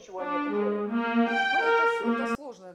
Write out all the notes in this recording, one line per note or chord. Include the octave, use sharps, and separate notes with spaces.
D4
G#3
A#3
G5
A#4
A#3